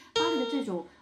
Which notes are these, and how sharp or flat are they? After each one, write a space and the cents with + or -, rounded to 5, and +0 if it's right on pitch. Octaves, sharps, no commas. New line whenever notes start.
A#4 -25